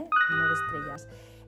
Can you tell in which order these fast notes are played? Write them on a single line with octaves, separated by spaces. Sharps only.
D#6 F#6 A#6